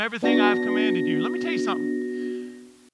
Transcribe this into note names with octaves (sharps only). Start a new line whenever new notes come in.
B3 D4 F#4 A#6